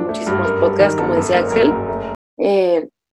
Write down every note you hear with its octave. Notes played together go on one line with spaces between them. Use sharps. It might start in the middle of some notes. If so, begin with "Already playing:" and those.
Already playing: F#3 D4 A4
A3
G2
F#2 A#4
G3 A4
D#3 A#4
G1 A4
F#2 A4
F#1 A#4
F#3 A#4
F#1
A3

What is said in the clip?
muchísimos podcasts, como dice Axel. Eh,